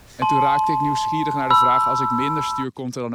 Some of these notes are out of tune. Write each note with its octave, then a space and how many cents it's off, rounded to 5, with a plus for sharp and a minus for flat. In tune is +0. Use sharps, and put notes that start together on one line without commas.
A5 -25 C6 +0
B5 +0 E6 +15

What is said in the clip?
En toen raakte ik nieuwsgierig naar de vraag: als ik minder stuur, komt er dan